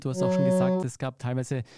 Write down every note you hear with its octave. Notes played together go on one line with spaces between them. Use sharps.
F#3